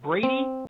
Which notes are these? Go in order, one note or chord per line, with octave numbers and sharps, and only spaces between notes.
C4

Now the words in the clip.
Brady,